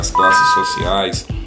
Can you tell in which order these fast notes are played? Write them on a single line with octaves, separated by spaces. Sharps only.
B5 D#6 G6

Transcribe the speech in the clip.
as classes sociais,